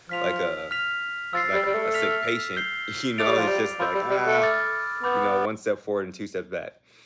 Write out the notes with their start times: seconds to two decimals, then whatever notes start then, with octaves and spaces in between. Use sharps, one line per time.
0.09 F3 F6 B6 F7
0.71 F6 B6 F7
1.33 F3 E6 A6 C7
1.54 G3
1.66 G3
1.74 A3
1.94 F6 B6 F7
2.57 G6 C7 G7
3.18 A3 D6 A6 D7 F7
3.28 G3
3.38 F3
3.48 G3
3.79 F3 B5 E6 G6
3.95 G3
4.11 G3
4.26 A3
4.42 D6 F6 A6
5.03 B3 B5 D6 G6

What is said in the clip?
like a like a, a sick patient you know it's just like ah you know one step forward and two steps back.